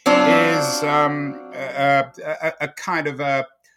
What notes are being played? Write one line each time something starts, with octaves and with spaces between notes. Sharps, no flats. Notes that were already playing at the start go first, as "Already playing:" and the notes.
F#3 C4 D4 F4